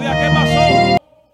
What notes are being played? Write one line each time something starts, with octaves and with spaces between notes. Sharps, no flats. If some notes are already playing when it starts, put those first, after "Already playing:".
Already playing: D#3 A#3
D#2 D#5
D#3 A#3
A#2 F5
G3 C4 F4